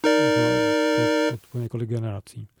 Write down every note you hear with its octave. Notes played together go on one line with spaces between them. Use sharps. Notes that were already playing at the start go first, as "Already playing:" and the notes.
D#4 A#4 D5